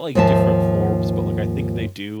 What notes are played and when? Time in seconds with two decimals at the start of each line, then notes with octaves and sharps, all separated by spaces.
0.15 D#2 G#2 F3 E5 A5